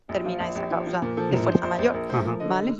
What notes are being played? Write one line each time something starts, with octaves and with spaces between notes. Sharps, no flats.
A#1
F3 F4
A#1
A#1 G4
F3
F3
A#2
F3 A4
A#1 A#4
F3 C5
A#1 C5
A#1 C5
A#1 A#4
A2 C5
F3 A#4
D3 D#5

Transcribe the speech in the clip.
termina esa causa de fuerza mayor Ajá. vale.